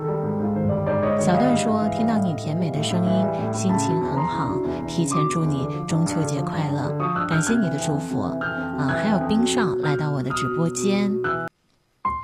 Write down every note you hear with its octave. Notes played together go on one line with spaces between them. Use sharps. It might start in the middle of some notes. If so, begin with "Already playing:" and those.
Already playing: D#3 A4
G3
G#2
G#2
D#3
G3
G#2 C5 D5
G#2 C#5 D#5
D#3 C#5 D#5
F#5
G3 D#5 F5
G#2
G#2
E3
G3
A2
A2
E3
G3
A2
A2
E3
G3
A2
A2
C#3 A5 B5
F#3
E2
E2 A#5 C6
C#3
F#3
E2
E2
C#3
F#3 C6 D6
E2
E2
D3
F3
G2
G2
D3
F3
G2
G2
D3
F3 C#6 D#6
G2 E6 F#6
G2 F6 G6
C3 F#6 G#6
E3
F2
F2
C3
E3
F2 F6 G6
F2
C3
E3 F#6 G#6
F2
F2
F#3
B2
F#3
B2 F6 G6
F#3
B2
F#3 D#6 F6
B2
F#3
B2
F#3
B2
E3 E6 F#6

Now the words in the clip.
小段说：“听到你甜美的声音，心情很好。提前祝你中秋节快乐，感谢你的祝福啊！还有冰少来到我的直播间。